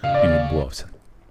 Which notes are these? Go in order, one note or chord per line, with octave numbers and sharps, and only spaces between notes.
C#3 F5
D5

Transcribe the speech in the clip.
він відбувався.